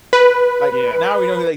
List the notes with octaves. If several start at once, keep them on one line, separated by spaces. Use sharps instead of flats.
B4